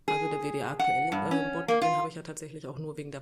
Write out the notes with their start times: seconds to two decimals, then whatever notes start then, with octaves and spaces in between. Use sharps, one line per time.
0.08 G#4
0.79 F#5
1.12 G2
1.31 C#4
1.68 A#3
1.81 F4